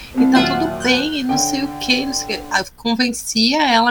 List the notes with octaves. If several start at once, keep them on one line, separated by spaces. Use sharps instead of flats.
C2 C3
D#2 A#2 F#3 F4 E5 F#5
F#6 G6
D3 C#4 G5